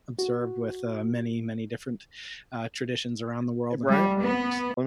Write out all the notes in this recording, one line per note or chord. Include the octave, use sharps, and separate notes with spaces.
F#4
G3
B3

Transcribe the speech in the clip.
observed with uh, many many different uh, traditions around the world. Hey, Let